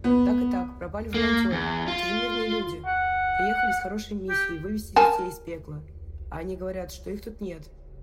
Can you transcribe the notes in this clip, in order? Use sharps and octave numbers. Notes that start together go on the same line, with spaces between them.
B3
A#3
E2
F4
F#5
G4
A#4 G#5 A5